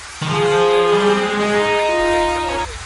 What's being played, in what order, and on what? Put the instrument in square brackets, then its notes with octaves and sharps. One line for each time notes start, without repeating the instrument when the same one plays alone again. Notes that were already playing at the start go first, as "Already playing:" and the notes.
[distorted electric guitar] D#3
[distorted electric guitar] F3 [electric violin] G#4
[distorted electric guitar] G3
C4
[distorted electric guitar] G#3 [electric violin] G#4
[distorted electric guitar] G#3
D#4
[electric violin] F4
[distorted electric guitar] C#4